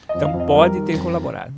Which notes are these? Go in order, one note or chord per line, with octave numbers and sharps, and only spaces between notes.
D#5
F2
F5
F2
D#5
G3 A#4
D#3
F2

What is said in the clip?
Então pode ter colaborado.